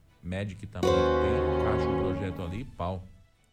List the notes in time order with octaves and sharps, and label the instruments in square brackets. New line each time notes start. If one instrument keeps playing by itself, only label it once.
[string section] D#2 C#4 [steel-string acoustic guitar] F#4 B4 C5